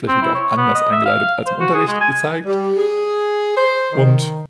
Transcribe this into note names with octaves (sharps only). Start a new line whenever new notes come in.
C4
E4
C#5
B3
D#5
E5
F5
C5
F#4
G#4
G#3
G#5
G3
G#4
C5
D#3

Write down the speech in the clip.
Vielleicht wird er auch anders eingeleitet als im Unterricht gezeigt. Und